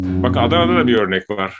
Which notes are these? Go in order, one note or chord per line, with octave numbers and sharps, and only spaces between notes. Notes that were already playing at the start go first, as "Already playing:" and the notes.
Already playing: F#2
F#3
A#2
D#4
B2